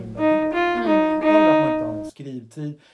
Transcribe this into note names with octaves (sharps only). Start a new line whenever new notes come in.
D#4
F4
D#4
D#4